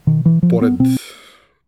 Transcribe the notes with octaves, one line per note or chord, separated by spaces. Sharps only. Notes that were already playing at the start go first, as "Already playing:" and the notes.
B2 D#3
E3
F3
B3
B2 C4